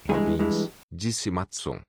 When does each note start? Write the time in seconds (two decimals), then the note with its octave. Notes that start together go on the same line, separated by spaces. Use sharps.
0.09 G2 E3 G#3 G#4
0.39 G2 E3 G#3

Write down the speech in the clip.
Robbins, disse Matson.